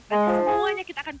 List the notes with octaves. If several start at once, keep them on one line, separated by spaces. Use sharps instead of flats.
G#3
F3
G#4